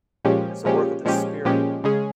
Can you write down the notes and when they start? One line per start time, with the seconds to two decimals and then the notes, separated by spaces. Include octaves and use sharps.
0.25 A#2 F3 G#3 C#4 G4
0.65 A#2 F3 G#3 C#4 G4
1.05 A#2 F3 G#3 C#4 G4
1.45 A#2 F3 G#3 C#4 G4
1.84 C#3 G#3 C#4 G#4